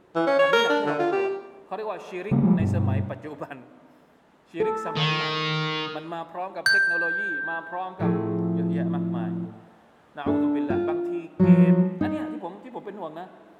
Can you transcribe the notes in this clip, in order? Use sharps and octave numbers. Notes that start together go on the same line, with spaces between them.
E3
C#4
C#5
A#4
D4
D3
F4
G4
C#3 G3 A#3
F3 G3 G#3
G2 B2
A4
D#3
G6
A2 F3 A3 C4 E4 G#4
D4 A4
F4
F3 F#3
D#4